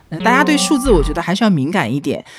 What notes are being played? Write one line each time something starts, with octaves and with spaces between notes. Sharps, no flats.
F#3 G#4
B3 C5 C6
G3 G5 D6
F1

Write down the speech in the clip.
大家对数字，我觉得还是要敏感一点。